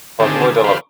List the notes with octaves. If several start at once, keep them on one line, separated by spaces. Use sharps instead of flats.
D3 D#3 C4 G4 G#4 A5
G4 B4 C5 F5